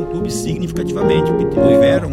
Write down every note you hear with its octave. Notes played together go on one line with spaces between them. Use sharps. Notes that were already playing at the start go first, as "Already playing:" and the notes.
Already playing: F4 G#4
A#2 G#3
E2
C#3 F3
E2 G4 A#4
C#3 F3
A#2 C#4 F4